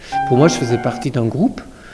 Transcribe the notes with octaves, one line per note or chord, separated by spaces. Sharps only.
C#3 G5
B2 F5
A#2 F#5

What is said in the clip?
Pour moi, je faisais partie d'un groupe,